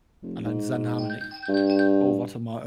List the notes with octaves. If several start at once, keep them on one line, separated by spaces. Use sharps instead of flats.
F1
G#2
G2